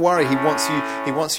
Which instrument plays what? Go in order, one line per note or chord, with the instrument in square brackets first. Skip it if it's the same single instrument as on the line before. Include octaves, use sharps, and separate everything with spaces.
[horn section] A2 C#4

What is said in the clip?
worry. He wants you, he wants